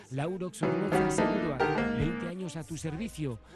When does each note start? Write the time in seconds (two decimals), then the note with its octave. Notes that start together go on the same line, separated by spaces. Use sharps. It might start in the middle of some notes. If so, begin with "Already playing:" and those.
0.63 D#3 E3 F#3
0.92 D#3 F#3 G3 C#4 F#4 G4
1.18 E3 A3 A#3 D4 D#4
1.60 D3 D#3 G4 A#4
1.75 G#2 A#3